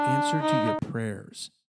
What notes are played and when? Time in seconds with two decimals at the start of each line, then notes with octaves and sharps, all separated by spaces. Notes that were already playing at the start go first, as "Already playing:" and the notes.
Already playing: D4
0.42 D#4